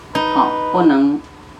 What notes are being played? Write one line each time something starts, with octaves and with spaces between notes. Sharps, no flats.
D#4 B4